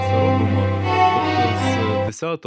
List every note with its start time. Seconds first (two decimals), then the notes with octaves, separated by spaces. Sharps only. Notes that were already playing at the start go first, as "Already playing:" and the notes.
Already playing: G2 E3 C4
0.47 C4
0.84 F#4 A4
1.21 D#4 F#4
1.59 C4 E4